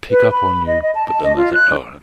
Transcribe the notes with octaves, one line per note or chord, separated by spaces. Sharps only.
B4
B5
D#5
D#5
A5
A5
D#5
F4
F#6